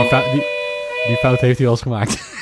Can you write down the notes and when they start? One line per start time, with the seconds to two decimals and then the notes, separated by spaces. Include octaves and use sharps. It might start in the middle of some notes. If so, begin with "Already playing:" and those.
Already playing: B4 D#5
0.37 B4 D5
0.89 B4
0.97 D#5
1.06 D5
1.13 D#5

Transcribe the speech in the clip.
Die fout, die, die fout heeft u al eens gemaakt.